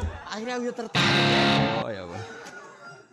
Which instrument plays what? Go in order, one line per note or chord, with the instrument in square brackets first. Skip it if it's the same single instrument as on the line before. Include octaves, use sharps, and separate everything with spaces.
[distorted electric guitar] C#2 F3